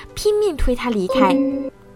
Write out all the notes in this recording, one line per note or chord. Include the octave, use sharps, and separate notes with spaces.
C5
C4
C#4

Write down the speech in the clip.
拼命推他离开。